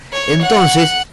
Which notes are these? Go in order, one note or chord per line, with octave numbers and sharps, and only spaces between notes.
C#5
F#5